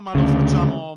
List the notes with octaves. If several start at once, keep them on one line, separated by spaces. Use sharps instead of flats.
D2 C#3